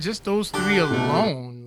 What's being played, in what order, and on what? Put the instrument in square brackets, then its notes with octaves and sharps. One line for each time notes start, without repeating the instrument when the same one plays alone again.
[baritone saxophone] D3 [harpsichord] G4 [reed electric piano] A5 D6 F#6
[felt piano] B2 [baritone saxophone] A3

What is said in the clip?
just those three alone,